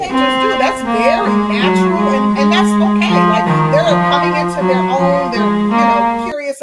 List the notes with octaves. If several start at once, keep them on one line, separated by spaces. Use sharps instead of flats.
C4
A#3
G#3
F#3
G#3
G#3
F3
D#3
F3
F#3
F3
G#3
A#3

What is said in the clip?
teenagers do. That's very natural and and that's okay. Like they're coming into their own, they're, you know, curious